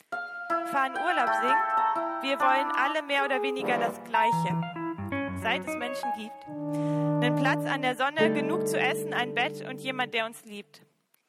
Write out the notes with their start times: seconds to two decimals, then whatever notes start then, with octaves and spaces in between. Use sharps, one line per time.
0.12 F5
0.50 E4
0.95 G5
1.27 A3
1.48 A4
1.77 A#5
1.95 E4
2.40 D4
3.19 G#4
3.59 G2 D3 E3 F3 G3 A#3
4.14 A#5
4.32 E3
4.50 E3
4.63 F5
4.76 E4
4.98 G2
5.12 C#4
5.28 F#2
5.42 F#3
5.67 D#4
5.81 C#5
6.03 G#5
6.48 D#3 D4
8.18 D3 G3 A3 D#4 A4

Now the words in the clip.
Fahren Urlaub singt, wir wollen alle mehr oder weniger das Gleiche. Seit es Menschen gibt. Einen Platz an der Sonne, genug zu essen, ein Bett und jemand, der uns liebt.